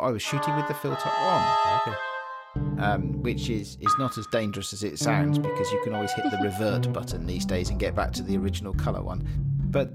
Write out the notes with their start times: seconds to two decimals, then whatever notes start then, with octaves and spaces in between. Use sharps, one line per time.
0.24 G#3 D4
0.90 G#4 D#5 E5 A5
1.89 C5
2.56 C2 D3
3.86 D#6
5.01 D3
5.44 B4
5.94 F#5
6.70 B2
7.10 E1
7.24 C2
7.37 G3
7.49 F#1
7.66 A#1
7.84 F2
8.01 B1
8.16 B3
8.29 G3
8.42 F2
8.73 E2 D3
8.90 A1
9.16 G#1 D3
9.34 C#3 F3
9.59 F2 F#3